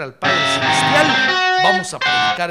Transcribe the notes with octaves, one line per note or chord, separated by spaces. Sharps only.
C#3 E5
C3 D#3
C#2 C4
F#4
C5 F#5